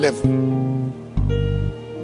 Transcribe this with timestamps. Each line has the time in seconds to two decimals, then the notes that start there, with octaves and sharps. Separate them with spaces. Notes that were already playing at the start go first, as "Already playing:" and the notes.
0.24 C3
1.17 G1